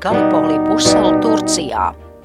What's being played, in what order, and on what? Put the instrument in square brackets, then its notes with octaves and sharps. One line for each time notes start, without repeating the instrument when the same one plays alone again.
[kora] B2 G3 B3 [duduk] D#4
[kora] B2 G3 B3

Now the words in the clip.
Galipoliju pussalu Turcijā.